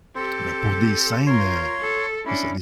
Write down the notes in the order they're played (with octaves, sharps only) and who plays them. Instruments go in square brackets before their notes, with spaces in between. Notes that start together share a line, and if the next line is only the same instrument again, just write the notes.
[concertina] C4 C5 [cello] G4 A4
[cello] F4 A#4 [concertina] C#5 C6
[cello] A4
[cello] C#4 D4 [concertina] E4